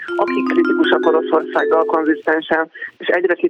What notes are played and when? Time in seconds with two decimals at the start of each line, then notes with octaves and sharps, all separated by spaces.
0.08 F4
0.28 C4
0.47 D#4
0.65 F4
0.84 F#4
1.03 G#4
1.59 A4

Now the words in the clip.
akik kritikusak Oroszországgal konzisztensen, és egyre